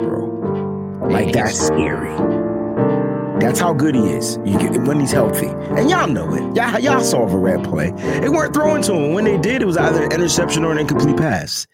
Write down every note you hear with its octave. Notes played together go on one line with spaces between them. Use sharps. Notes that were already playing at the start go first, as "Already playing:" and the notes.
Already playing: A2 F3 A#3
G2 D3 G3
F1 F2 C3 G3 A#3
D#2 D#3 A#3 D#4 G4
A#1 A2 F3 A3 D4
C3 D#3 G3 D4 A4
G2 D#3 A3
A#2 A3 D4 A4
A#1 A#2 A3 D#4
F2 D3 G3 D4
D#2 D3 G3
A#2 G3 C4
C3 G3 A#3 D4
A1 G2 F3
F1 D#2 D3
A#2 G3 D4
F1 D#2 D#3
D#2 D3 F3 A#3 D#4
D2 D3 A3
A#2 F3 A3 C4 F4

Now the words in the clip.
bro. Like that's scary. That's how good he is when he's healthy. And y'all know it. Y'all, y'all saw Verrett play. They weren't throwing to him. When they did, it was either an interception or an incomplete pass.